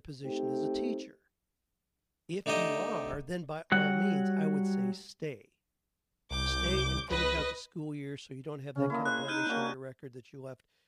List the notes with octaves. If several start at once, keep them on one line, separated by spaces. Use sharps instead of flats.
A3 C4 D#4 G4
D3 A3 D#4 G4 D#5
F#3 G3 F#5
C2 D6 G6
C#2 B4 D#5
C#3 C#4
A#3 E4 A4 D#5
G#4 C5 F#6
D#4 F6 G6 D#7
A#3 C#4 D4 F#4